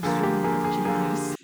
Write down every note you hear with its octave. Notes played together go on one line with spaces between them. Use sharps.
D3 F3 A#3 G#4
G4
D3 F3 A#3 G#4
G#4
D3 F3 A#3 G#4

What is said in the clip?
zon of genius.